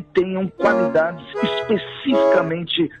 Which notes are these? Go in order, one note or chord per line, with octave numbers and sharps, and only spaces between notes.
A#3 C#4 F4
G#4 B4 E5
C#4 E4 G#4 C#5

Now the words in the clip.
tenham qualidades especificamente